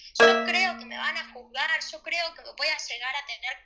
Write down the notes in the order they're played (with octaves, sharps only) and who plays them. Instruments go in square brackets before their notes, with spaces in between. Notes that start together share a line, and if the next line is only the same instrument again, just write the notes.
[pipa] A#3 E5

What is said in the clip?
yo creo que me van a juzgar, yo creo que voy a llegar a tener